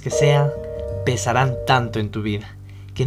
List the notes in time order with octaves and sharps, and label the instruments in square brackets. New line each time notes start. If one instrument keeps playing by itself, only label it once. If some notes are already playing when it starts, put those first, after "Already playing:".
[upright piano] A#4 D5 D#5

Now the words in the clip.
que sean, pesarán tanto en tu vida, que